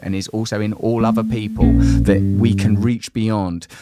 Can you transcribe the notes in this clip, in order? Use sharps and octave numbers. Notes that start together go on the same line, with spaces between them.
A3
A#1 A#3 C4 C#4
G2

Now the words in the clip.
and is also in all other people that we can reach beyond.